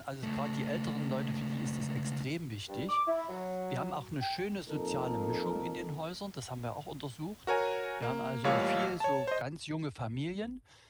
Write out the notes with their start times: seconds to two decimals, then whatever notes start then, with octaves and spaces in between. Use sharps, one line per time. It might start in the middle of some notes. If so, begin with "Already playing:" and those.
0.23 C#2 A3
2.69 G2
2.89 D6
3.07 E4
3.29 F#3
4.21 G5
4.68 F2 A#2 D#4 A4 A#4
7.47 F#4 A#4 C#5 G#5
8.02 A#3
8.44 A1 A#2 G3 C#5 F5 C#6
9.00 C#5 A5
9.27 C5 D#5